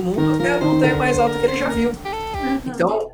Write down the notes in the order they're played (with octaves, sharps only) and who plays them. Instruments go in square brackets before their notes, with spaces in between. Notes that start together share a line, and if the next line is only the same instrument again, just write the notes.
[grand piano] D#3 [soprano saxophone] A#4
[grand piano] F3 [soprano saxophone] A#4
[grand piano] D#3 [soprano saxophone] C5
[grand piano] D#3
[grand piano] D3 [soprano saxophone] A#4
[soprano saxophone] C5
A#4
C5
A#4
G4
A4
G4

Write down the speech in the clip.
mundo é a montanha mais alta que ele já viu. Uhum. Então,